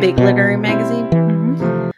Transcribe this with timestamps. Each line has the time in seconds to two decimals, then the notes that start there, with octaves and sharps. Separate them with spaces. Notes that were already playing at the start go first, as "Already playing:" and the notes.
Already playing: C3 G3 C4 F4
0.18 B2
0.65 G3 C4 E4
1.12 E3
1.60 C3 F3 A3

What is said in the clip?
big literary magazine. hmm